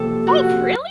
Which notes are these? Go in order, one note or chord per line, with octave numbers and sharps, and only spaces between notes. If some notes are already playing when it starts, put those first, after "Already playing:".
Already playing: C3 F3 A#3 G4 A4
F#4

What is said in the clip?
oh, really?